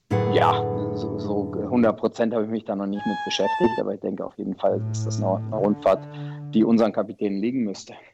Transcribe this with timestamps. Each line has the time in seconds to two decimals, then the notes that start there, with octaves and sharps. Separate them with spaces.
0.10 F#2 A2 D3 G#4 B4 F#5
2.98 G#5
3.42 A5
4.69 A2
5.56 D3